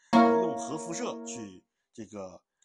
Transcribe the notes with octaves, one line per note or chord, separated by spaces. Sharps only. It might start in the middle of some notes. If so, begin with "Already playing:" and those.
A#3 E4 A#4 C#5